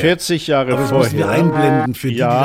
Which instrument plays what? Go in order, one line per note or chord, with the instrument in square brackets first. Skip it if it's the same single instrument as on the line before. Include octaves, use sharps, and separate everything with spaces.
[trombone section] G#3 C#4
D#4 A#4
[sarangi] D#3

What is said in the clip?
40 Jahre Aber das vorher. müssen wir einblenden für die, die Ja.